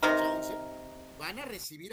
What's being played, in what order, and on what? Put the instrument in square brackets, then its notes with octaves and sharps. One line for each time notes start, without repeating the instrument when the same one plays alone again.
[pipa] C3 D#4 A#4